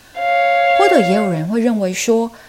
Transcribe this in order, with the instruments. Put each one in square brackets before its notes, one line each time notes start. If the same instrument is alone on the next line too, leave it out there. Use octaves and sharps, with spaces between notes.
[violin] C#5 F5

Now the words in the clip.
或者也有人会认为说，